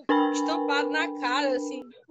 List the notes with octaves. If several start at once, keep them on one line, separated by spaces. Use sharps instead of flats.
D4 A#4 B4 G5 G#5 B5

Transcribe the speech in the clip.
estampado na cara, assim,